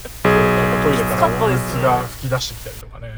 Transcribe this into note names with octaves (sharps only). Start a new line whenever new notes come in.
B1 G#4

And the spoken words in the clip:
そう、なんかトイレからお物が吹き出してきたりとかね。